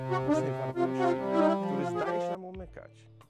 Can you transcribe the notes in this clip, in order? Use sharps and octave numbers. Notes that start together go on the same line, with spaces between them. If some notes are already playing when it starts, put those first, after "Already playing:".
Already playing: C3
F#4
D4
C3 D#4
C3 F4
F#4
F4
G3
E4
D#4
E4
F3
F4
G#4
F3 G4